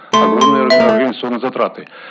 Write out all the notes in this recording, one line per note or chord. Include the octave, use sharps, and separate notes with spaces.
A3 C6
C6
B3 E5
A#3
A3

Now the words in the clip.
огромные организационные затраты.